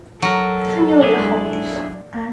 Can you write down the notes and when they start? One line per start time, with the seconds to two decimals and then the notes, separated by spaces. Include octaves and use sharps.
0.22 F#3 A4 A#4
1.02 D4 E4 G#4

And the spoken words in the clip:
那你有一个好名字啊？